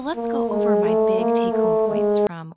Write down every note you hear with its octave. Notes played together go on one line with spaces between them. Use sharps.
A#3
G#3
A3
A#3
A3
G#3